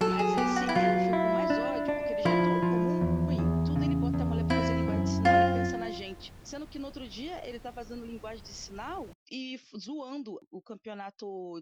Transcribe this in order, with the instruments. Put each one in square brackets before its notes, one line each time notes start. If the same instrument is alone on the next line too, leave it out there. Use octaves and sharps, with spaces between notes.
[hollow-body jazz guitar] F#3 [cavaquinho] A4
[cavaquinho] G#4
[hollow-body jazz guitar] B3 [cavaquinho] G4
[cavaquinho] F#4
E4
[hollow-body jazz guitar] F#3 [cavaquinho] F4
[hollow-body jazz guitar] E4
D4
D4
[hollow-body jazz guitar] F3 [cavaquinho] E4
[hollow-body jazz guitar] F3
E2
E2
C#3
E2
[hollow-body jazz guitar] C4 [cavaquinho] E4
[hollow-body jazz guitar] F#2
[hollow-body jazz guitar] C4 [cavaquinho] F4